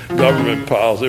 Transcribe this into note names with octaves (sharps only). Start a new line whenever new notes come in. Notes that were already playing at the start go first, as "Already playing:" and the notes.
F3
E3
D#3
C#3